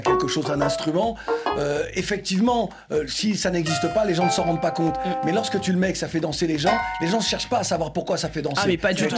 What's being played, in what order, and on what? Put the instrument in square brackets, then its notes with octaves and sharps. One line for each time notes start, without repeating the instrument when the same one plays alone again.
[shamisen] F#4
G4
E5
A#4
G#4
[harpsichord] D#5 F5
[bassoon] A3 [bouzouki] G5
[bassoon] C4
[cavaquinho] F#5 A#5 C6